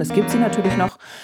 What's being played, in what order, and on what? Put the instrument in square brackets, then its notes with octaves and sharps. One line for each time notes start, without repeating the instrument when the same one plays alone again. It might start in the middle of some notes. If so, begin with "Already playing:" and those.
Already playing: [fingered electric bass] E3 B3 D4
[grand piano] A#3
F#3
G3
A#3
F#3
[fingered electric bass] B2 A#3 C#4 [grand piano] G3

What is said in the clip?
Es gibt sie natürlich noch,